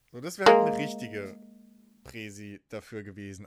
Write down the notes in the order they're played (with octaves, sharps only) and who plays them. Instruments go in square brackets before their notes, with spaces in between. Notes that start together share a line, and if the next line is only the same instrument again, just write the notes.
[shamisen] G#3 A#3